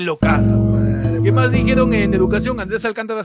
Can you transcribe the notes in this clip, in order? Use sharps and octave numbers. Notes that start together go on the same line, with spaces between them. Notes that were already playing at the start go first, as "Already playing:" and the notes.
B1 A2 G#3
A2
D1 B1 E3 A3